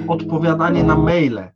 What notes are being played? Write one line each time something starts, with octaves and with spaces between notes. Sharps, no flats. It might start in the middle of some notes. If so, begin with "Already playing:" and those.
Already playing: G#2 E3 G#3 E4
E4
C#4
C#2 B2 G#3 E4